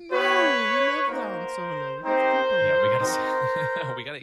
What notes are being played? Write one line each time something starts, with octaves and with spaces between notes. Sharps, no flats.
B3 E4 G4 B4 C#5
A#3 D#4 F#4 A#4 C5
C4 D#4 G4 A#4 C5
C4 D#4 F#4 A#4 C5